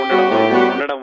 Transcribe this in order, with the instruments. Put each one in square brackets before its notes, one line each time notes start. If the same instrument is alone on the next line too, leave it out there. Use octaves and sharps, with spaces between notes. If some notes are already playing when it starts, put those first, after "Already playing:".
Already playing: [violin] G4
[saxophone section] G3 B3 F#4
[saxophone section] A2 [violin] G4
[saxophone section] G3 B3 F#4